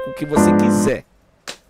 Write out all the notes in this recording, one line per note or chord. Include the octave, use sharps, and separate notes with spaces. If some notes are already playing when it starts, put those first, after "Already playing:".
Already playing: C5
G#2 F3 B3 D4